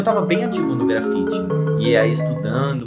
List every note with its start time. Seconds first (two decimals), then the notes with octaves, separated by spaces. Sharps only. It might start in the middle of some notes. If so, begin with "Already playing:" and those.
0.11 F#3 A4
0.29 F#3
0.35 A4
0.46 A3
0.52 F#4
0.57 E4
0.63 C#4
0.81 C#4 F#4
0.98 A3
1.04 G#4
1.15 C#4
1.27 A4
1.32 F#3
1.50 D#3 A4
1.67 D#3 A4
1.84 C#4 B4
2.01 D#3
2.19 D#3 D#5
2.37 D#3
2.54 D#3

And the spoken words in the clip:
estava bem ativo no grafite. E aí estudando